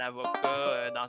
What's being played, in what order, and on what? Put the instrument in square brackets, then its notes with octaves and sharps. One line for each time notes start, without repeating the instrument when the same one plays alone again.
[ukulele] D4 [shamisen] F4
[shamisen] G4
[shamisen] F4 [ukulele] G#4
[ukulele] D5